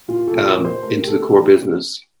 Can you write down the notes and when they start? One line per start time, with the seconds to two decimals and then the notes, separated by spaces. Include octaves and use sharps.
0.08 A#2 F4
0.27 A4
0.33 A#2
0.45 A#4
0.58 A#2
0.65 C5
0.83 A3 A#4
1.02 G4
1.08 A3 A4
1.33 A#2 G4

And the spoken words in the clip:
um, into the core business.